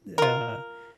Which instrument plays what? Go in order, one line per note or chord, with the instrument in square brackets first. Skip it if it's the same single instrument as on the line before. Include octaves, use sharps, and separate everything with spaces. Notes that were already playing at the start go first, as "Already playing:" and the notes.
[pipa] F4 A#4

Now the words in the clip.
uh,